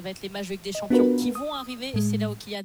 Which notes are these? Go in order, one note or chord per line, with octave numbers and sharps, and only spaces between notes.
D#5
B3 D4 F4 F#4 A#4 B4
D#6
A2 G#3